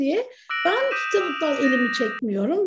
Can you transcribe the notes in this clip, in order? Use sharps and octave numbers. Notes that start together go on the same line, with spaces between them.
D6 E6 F#6 A#6 D7 F#7
D6 D#6 G6 B6 D#7 E7
D6 E6 F7
D#6 A6 A#6 E7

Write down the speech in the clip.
diye ben kitaptan elimi çekmiyorum